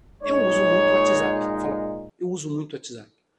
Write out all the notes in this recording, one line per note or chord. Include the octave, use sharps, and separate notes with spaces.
A#2 G#3 D#4 C#5